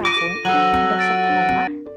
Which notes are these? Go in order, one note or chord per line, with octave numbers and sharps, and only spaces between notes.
D6 A#6 D#7
F#3 A4 F#6 D#7 F#7
A6 D7